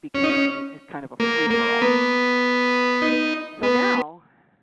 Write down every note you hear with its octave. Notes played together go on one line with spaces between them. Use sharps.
C#4
D#4
C#4
A#3
A#3
B3
D#4
B3